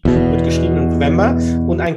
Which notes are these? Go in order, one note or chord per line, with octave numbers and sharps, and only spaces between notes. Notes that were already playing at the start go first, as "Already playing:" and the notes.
E2 B2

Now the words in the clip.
wird geschrieben im November. Und ein